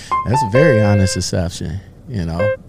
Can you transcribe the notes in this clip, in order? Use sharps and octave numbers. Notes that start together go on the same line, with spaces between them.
C6
A5
C5
C5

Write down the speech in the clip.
that's a very honest assumption. You know,